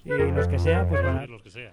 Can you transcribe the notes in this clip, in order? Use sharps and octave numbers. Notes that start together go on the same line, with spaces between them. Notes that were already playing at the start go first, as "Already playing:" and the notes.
B4
F2 G#4 A#4
A4 B4
B4
A#4 C5
C#5
C5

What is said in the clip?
y los que sea, pues para, seguir los que sea.